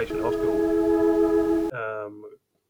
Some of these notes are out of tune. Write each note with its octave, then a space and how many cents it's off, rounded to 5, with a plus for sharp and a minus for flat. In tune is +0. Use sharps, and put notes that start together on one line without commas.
E4 +0 G#4 +20